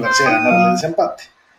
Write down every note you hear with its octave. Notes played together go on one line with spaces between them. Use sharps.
C5
D#4 G5 D#6
F#3 F5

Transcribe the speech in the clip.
García ganarle el desempate.